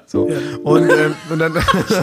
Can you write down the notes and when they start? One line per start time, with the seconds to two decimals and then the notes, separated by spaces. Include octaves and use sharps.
0.14 D4 F4 A4
0.67 D4 F4 A4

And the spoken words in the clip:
So. Und, ähm, und dann,